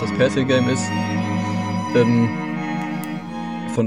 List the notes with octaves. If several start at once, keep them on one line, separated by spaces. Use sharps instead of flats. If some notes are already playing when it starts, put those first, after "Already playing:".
Already playing: F#2 D#3 G#3 C#6
G#2 F#3 A#3 D#4 C#6
A#5
B5
D#3 F#3 A#3
G#5
G#5
F2 F3 A#3 D#4 G#5